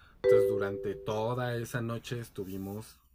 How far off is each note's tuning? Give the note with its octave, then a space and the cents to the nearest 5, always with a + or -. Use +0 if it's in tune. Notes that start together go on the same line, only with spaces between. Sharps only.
G4 +0 B4 +10